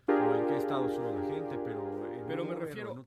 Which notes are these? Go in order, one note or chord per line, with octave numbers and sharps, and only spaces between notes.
D4 F4 G4 G#4 A#4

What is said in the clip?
o en qué estado sube la gente, pero en pero un me refiero, en un